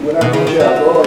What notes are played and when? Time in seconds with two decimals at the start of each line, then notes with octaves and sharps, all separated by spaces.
0.21 B2
0.33 C#3
0.47 D#3
0.60 F#3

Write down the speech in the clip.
buenas noches a todos